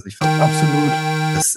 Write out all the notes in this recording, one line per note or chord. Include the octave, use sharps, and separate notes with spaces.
D#3 G5